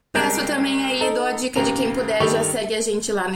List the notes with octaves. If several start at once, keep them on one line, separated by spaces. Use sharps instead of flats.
C2 G#3 A#4 G6 G#6 D7
D#4 A4 A#5
A1 D#2 C#3 A#4 F7
G2 D#3 G4 A4 C#6 F7